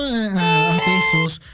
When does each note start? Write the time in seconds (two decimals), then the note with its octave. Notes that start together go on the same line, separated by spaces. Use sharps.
0.39 A4
0.80 C6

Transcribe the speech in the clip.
a, a,